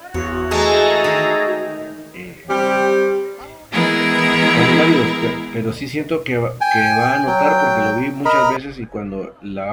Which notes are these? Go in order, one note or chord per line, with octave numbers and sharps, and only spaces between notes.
E2 F#4 C#5
E3 G#3 A3 G#4 A4 A#5
D#3
G3 C4 G4
E3 G#3 B3 E4 G#4 A#4
G5 G#5
F#3 G5
A#4 D#5 A#5 B5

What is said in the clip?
Eh, pero sí siento que va, a anotar porque lo vi muchas veces y cuando la